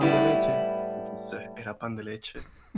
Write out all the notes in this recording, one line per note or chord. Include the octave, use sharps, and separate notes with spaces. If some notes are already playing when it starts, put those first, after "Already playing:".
A2 G3 B3 E4